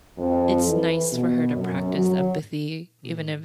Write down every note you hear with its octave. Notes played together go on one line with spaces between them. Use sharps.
F2
E3
B2
F#2
F#3